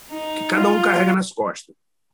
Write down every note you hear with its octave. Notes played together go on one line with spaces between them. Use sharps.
D#4
F4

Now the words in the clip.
que cada um carrega nas costas.